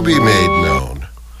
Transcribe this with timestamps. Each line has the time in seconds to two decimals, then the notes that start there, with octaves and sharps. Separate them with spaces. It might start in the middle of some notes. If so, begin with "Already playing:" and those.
Already playing: A2
0.11 G3 C#6